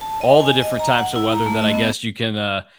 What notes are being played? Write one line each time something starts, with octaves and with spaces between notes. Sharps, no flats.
A5
D#5
G#5
D#5
A#5
F#5
E4
A#5
A3
D#5
B3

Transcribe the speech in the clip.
all the different types of weather that I guess you can uh,